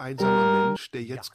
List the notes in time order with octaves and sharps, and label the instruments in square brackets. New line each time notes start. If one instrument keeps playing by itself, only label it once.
[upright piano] G3 [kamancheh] A#4